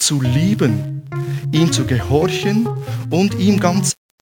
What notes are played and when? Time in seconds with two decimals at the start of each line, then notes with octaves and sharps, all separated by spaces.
0.25 F#2 D#4
0.35 C3
0.39 A#2
0.48 C#3
0.55 C3
0.68 C#3 D#4
1.12 C#3 F4
1.27 C#3
1.42 C#3
1.56 C3 F4
1.68 A#2 C#4
1.78 D#4
1.86 F#2
2.00 F2 F4
2.22 D#3 F#4
2.43 C#3 G#4
2.65 C3 G#4
2.87 A#2 C4
3.30 G#2 A#3
3.42 G#2
3.52 A#2 G#3
3.64 C3
3.67 G#3
3.75 C#3 F#3